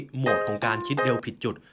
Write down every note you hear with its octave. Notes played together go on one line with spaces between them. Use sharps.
G#4 C5 D#5
F4
G#4 C5 D#5